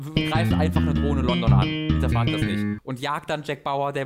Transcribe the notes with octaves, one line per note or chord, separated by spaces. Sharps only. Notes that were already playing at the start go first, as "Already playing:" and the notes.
D#3
A2
F2
E2
D#2
F3
C2
D#3
D#2
A#2
D#3
G#2